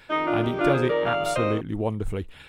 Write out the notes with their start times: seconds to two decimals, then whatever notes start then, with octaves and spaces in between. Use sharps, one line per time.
0.10 F2 D#3 G#3 D#4
0.26 D4 F4
0.42 D#4 G4
0.58 D4 F4
0.73 G#4 C5
0.88 A#4 D5
1.04 D5 F5
1.25 F5
1.36 C3 D#3 A#3 C5 D#5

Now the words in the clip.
And it does it absolutely wonderfully.